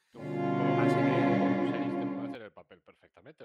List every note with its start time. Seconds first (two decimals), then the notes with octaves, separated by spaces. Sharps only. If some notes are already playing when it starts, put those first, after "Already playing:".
0.19 B2 D3 G3 C#4 F4